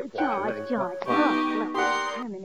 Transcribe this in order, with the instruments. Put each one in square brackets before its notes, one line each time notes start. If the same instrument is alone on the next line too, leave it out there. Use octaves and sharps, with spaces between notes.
[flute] C#5 [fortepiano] F#5 G5 F#6
[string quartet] B3 D#4 G4 [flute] C#6
[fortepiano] G4 F#5 [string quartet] A#4 D5 [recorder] C6 [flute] D#6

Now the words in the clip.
a fortune. George, letting- George, What? look, look. Herman